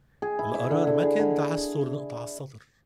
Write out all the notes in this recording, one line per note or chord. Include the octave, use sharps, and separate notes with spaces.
G#4
E4
E4
D3
D3
G#4
D3